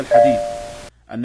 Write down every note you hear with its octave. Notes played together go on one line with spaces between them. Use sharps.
D5 F5